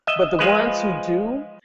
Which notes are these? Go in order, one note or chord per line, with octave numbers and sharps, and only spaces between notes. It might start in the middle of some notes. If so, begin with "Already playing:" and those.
D#5 E5
F3 G#3 B4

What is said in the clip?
But the ones who do,